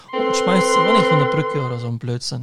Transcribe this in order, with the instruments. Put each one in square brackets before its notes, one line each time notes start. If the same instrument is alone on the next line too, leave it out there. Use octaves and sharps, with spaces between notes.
[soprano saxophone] C4 [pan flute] A4 [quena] B4 [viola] C6